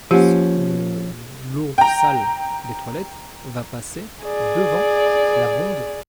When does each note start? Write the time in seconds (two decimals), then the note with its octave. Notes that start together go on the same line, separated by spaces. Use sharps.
0.11 F3 A#3 C#4 G4
1.78 G5 A#5
4.24 G#4 D5